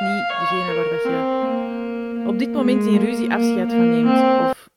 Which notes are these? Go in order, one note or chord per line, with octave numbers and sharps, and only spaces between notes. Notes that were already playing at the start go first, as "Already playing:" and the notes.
Already playing: F5
C#5
A#4
C4
A#3
A#3
G#3
A#3
A#3
A#3
C4